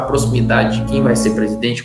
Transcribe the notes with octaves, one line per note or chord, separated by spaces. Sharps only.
A#1 A#2 A3
A1 A2 A3 C#4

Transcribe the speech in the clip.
proximidade de quem vai ser presidente,